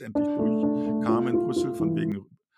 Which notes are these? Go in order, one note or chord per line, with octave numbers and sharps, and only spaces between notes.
D4
A3
D4
A3
F4
F4
F4
E3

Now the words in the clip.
endlich durchkam in Brüssel, von wegen